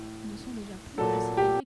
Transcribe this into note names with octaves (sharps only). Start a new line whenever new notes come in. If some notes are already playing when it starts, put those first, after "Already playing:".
Already playing: A2
A#2 F#3 A4
G4